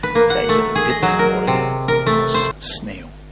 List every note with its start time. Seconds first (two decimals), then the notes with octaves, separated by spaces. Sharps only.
0.03 B4
0.15 A#3
0.30 F#5
0.49 A3
0.75 G#4
0.90 D#5
1.03 F#3
1.19 A#4
1.47 C3
1.88 A#4
2.07 A3
2.34 C5